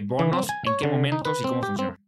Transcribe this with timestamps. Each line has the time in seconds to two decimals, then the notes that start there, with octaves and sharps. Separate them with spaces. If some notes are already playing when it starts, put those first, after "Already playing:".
0.19 E3
0.33 C4
0.49 G#5
0.67 C#5
0.83 D3
1.12 D#4
1.25 B4
1.44 C4
1.63 G4
1.79 C4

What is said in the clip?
bonos? ¿En qué momentos y cómo funciona?